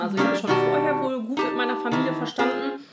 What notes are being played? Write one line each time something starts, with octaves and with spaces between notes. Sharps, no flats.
F3 A#3 C#4 D4 G4
B2 D#3 G3 F#4 G4 A5
D#4 G4 A5
D#3 E3
C4 F4 G#4